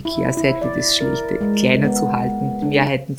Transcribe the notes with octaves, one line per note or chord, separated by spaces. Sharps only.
E4
E4
D5
A#4
G#3
B3
D4